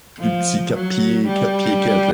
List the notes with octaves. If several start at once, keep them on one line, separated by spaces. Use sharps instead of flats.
F3
F#3
G3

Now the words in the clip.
plus petit, quatre pieds, quatre pieds quelques. là.